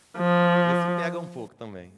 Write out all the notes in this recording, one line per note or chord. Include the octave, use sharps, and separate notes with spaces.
F3